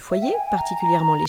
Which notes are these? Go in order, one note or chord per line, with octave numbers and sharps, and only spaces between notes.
E5
G5
G#5
G#5
A#5
A#5